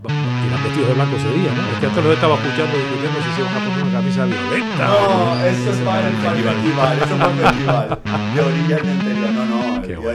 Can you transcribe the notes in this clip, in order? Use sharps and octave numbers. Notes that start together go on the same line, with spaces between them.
D3
B2
C#3
B2
G#2
G#2
A2
B2
A2
B2
C#3
D3
E3
F#3
G#3
F#3
F#3
B3
A3
B2
A2
A2
B2
A2
G#2
A2
A2
C#3
D3
C#3
B2
C#3
G#2
E3
F#3
G#3
G#3
A3
B3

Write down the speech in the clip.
irán vestidos de blanco ese día, ¿no? Es que antes los estaba escuchando discutiendo si se iban a poner una camisa violeta. No, o- eso es para el, para el festival. Eso es para el festival. De orilla el día anterior. No, no, el Qué día bueno.